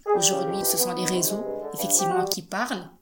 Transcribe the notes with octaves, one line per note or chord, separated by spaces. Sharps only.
G#4
G3 G4
C#3
F2
E3
B3
D#3
C3
G#3
G2
D3
G2
F3 G4
G3 F#4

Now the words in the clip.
Aujourd'hui, ce sont les réseaux, effectivement, qui parlent.